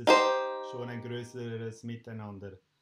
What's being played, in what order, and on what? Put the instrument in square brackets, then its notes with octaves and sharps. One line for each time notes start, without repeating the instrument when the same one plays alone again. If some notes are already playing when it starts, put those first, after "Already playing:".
[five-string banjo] D#4 G4 C5